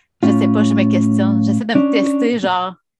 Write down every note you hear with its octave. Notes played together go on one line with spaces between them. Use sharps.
A2 C#4 F4
C#4 D4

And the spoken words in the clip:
je sais pas, je me questionne. J'essaie de me tester, genre,